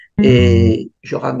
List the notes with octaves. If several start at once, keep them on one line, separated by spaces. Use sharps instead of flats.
G#3
B2
F#2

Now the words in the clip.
et je